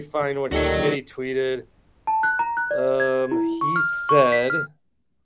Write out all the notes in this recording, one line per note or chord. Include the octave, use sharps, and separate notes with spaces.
D2 A#2 D#3 D4 F#4 G4 A4 C#5
A5
F#6
A#5
F#6
D5
G#6
E4
C#6
F6
C#6
B6
F6